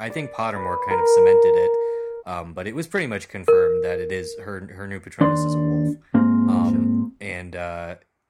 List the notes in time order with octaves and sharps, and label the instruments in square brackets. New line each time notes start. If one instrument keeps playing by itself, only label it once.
[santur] D5
B4
A#4
[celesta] A#4
[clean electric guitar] D#2 D4 D5 C6
G#2 A#3 C4